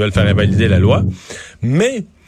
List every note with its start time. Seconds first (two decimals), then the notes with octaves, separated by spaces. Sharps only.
0.16 F#2 A2 C#3